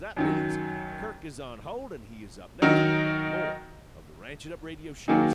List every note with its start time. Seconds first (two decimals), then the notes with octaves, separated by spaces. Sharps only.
0.17 F#2 D#3 F#3
2.62 D#3 F#3 D#4 F#4 A#4
5.08 D#3 F#3 A#3 D#4 G#4